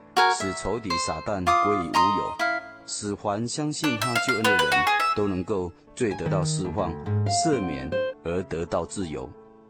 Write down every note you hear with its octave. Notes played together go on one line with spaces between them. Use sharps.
F#4 A#4 G#5
E5
C5
F4 D6 D#6
D#5 A#5 C6 D#6
E4 F5
D4
E5
F5
F5
B3
B4
F#4
G#4
E5
G#5
D#3
D#2
D2
G#2
F5
C4
C5